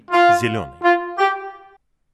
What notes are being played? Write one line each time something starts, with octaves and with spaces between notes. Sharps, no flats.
F4
F4
G4